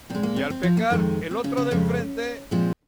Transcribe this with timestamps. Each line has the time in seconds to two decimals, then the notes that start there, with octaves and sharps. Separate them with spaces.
0.10 A#2 G#3 C4
0.23 A#3
0.36 C4
0.50 C4
0.63 F3 F4
0.77 A#3
0.90 F2 D#3 G#3
1.31 C4
1.44 C#3 C#4
1.57 C#3 C#4
1.71 F2 C#3 G#3
2.51 A#2 F3 G#3 C4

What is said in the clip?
Y al pecar, el otro de enfrente